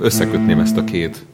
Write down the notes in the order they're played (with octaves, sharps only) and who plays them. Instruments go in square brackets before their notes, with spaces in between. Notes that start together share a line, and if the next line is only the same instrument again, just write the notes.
[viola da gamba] A2 A3